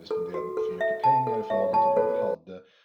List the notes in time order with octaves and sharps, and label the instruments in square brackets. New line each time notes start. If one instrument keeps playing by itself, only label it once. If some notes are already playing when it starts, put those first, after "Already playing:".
[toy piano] A4
F#4
A4
E5
A5
A4
[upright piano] C#5 [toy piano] E5
[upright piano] C#5 [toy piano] A5
[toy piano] A4 [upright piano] B4